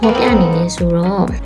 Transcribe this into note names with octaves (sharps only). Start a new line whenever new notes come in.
B3
A#3
C4
A4
B3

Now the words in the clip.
ဖော်ပြနေလဲဆိုတော့